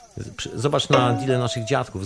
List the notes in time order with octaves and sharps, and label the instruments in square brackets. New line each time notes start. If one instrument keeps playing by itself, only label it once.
[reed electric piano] C#4 F#5 [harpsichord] D#4 C#5
[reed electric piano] E5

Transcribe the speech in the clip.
Zobacz na deale naszych dziadków.